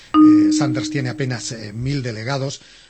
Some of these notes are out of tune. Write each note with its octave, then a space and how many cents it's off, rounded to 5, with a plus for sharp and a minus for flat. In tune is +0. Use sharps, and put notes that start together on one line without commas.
D#4 -20